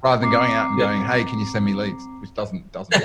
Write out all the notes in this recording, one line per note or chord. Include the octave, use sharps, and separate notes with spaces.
C4 A#5 D6 C7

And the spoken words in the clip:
Rather than going out and Yep. going, "Hey, can you send me leads?" Which doesn't doesn't.